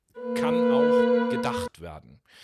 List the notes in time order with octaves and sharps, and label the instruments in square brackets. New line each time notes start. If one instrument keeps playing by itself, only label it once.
[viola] A#3 B4